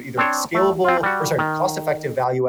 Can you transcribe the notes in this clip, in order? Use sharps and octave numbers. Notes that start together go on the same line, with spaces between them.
C4 D4 C5 C#5
A3
C4 F4
G3 F#4
D#3